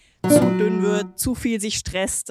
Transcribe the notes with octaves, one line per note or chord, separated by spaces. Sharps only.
F#3
D4
F3
F#3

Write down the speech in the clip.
zu dünn wird, zu viel sich stresst.